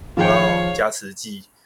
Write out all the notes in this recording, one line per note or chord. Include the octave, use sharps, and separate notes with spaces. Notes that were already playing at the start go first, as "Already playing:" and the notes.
D#3 F3 F4 G#4 C#5 F5 G5